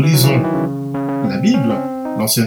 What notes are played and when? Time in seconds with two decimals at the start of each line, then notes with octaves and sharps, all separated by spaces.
0.03 E3
0.14 F#3
0.24 E3
0.34 D#3
0.44 E3
0.54 C#3
0.94 C#3
1.09 C#3
1.25 C4
1.54 C#4
1.70 C4
2.05 D#4